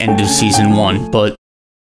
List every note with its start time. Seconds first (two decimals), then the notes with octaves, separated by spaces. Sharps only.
0.08 A3 G5
0.23 G#5
0.28 C#3
0.39 G#5
0.49 C#3 G5
0.70 F3 G#5
0.90 A3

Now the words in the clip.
end of season one. But